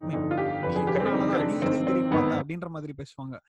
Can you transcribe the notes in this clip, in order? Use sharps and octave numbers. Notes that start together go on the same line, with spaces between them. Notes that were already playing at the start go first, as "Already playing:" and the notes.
Already playing: G1 F2 D3 D#4
G1 F2 D3 D#4
F4
G4
F1 F2 D3 B4
G#4
G4
C4
F1 F2 D3 D#4
D4
G#1 G#2 D#3 C4
C4
G#1 G#2 D#3 B3